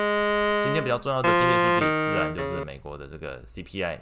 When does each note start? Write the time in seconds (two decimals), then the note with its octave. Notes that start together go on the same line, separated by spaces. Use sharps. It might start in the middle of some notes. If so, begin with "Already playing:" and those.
Already playing: G#3
1.24 F3
1.81 D#3
2.38 C#3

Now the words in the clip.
今天比较重要的经济数据，自然就是美国的这个 CPI。